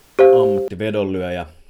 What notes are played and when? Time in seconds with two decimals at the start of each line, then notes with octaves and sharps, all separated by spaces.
0.19 G4 C5 F5